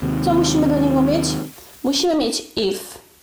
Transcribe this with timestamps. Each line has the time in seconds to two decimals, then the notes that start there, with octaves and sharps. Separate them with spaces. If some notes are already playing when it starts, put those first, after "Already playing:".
0.02 D#2 C3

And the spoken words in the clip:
co musimy do niego mieć? Musimy mieć if,